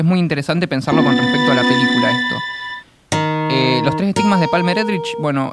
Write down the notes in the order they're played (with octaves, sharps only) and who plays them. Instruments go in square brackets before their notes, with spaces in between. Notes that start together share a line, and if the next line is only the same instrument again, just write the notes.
[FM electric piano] A#3 C#4 F4 [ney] B3 [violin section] B5 A6
[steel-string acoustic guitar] D#3
A#4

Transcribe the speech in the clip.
es muy interesante pensarlo con respecto a la película esto. Eh, los tres estigmas de Palmer Eldritch, bueno,